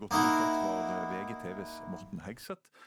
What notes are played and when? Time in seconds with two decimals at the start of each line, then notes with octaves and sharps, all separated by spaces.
0.11 A#3 D#4 E4 F#4